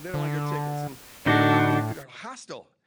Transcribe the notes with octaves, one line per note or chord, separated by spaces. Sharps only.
D3
A2 D3 D4 D#4 F#4